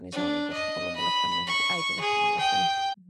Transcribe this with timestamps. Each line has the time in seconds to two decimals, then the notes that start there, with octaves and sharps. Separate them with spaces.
0.12 D4
0.53 D#5
0.96 B5
1.47 C#6
2.01 G#4
2.40 G5